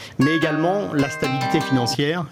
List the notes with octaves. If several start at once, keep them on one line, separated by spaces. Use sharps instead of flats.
C#5
D#3
C5
C4
G3
G4